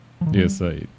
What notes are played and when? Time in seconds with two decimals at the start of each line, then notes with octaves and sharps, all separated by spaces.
0.21 F3
0.26 D#3
0.32 A2
0.37 G3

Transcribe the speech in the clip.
Isso aí.